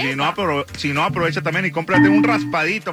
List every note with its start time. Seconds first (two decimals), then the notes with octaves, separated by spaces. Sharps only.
1.09 D3 B3
1.94 B2 B3 C#4 D4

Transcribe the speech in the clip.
Si no, si no, aprovecha también y cómprate un raspadito,